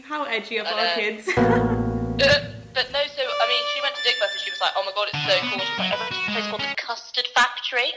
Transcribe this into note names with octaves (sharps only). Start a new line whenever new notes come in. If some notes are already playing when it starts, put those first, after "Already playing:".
A1 A#3 B3 F#4 B4
D5
A6
D3
D3
B3
A#4
F#3
B4
F#4
G#3
C#4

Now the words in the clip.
How edgy of our kids. Uh, But no, so I mean, she went to Digbeth and she was like, "Oh my god, it's so cool!" And she was like, "I went to the place called the Custard Factory.